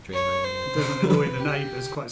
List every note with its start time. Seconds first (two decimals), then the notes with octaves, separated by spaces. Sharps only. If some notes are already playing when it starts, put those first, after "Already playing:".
0.13 C#5
0.44 C5
1.08 B4
1.39 G4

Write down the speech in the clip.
dream anyway. It it? doesn't annoy the neighbours quite